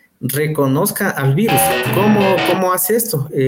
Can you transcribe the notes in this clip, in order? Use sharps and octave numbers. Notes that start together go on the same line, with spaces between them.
E2 C#5 G5
F#4 B4 D#5
B2 D3 A3
C5 D5
D3 E4 A#4 D#5 E5 F#5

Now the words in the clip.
Reconozca al virus. ¿Cómo, cómo hace esto?